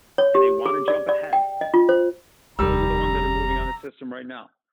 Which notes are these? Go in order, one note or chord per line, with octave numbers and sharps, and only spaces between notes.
C#5
G4
G#4
D5
D5
G5
D#5
F4
C5
F1 D#2 G3 A#5 E6